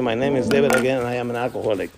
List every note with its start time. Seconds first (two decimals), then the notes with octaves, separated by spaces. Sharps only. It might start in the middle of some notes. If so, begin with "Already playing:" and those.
0.23 A#3
0.30 D4
0.38 B3
0.46 A3
0.53 A#3